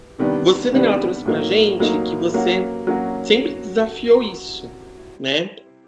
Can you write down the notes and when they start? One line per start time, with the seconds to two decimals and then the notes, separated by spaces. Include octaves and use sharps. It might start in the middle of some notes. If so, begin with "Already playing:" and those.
0.19 C3 D#3 G3 B3 D4
0.72 C3 D#3 G3 B3 D4
1.25 A2 F#3 A#3 D#4
1.79 A2 F#3 A#3 D#4
2.34 F#3 A#3 C#4 F#4
2.87 F#3 A#3 C#4 F#4